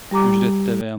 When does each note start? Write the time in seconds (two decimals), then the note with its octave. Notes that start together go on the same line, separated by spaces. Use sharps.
0.11 G3 G4 A#5 D6